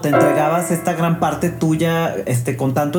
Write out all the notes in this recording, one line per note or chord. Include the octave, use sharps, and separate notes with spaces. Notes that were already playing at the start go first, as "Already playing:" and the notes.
E4 F#4 C5 C#5 E5 F5